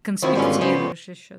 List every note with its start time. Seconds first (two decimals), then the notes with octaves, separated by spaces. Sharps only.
0.22 D#3 F3 C4 E4 F#4
0.35 G#2 D3 G3 B3 C#4 F4
0.61 C#3 B3 C#4 C5